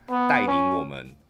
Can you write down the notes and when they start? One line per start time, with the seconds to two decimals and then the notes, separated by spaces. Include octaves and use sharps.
0.11 B3
0.48 C#4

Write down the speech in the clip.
带领我们